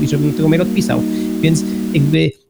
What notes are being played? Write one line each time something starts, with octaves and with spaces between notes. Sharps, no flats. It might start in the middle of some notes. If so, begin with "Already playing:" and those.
Already playing: A#3 D#4
F#4
G3
A#3
D#4
F#4
G3
A#3
D#4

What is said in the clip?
i żebym na tego maila odpisał. Więc jakby